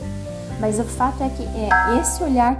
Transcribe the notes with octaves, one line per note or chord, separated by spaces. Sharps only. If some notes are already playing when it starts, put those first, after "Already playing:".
F#5 A#5 E6 G6 G#6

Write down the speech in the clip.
Mas o fato é que é esse olhar